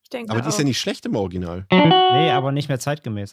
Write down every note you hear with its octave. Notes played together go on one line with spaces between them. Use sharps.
F#3
D4
E3
F#4